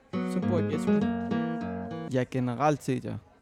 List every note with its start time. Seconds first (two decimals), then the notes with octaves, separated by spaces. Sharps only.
0.13 F#3 B3
0.42 G#2 A#3
0.58 G#3
0.72 F#3 A#3
0.87 G#3
1.01 F#2 A#3
1.31 E3 A#3
1.61 F#2
1.91 E3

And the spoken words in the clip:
som bor i ghettoen. Ja, generelt set, ja.